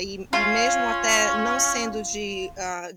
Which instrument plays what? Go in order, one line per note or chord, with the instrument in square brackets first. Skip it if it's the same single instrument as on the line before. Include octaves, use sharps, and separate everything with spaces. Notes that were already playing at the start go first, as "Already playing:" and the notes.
[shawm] C#4 [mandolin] F4